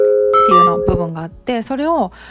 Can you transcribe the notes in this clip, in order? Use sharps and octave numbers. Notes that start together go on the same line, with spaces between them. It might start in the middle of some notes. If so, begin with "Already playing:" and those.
Already playing: G#4 C5
E6
D6